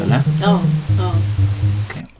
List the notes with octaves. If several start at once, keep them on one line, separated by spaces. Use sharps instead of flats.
C#3
D#3
F3
D#3
G#2
G#2
G2
G#2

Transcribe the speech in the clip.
eller? Ja, ja. Okej.